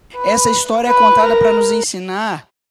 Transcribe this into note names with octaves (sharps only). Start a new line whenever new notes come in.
B4
B4
A#4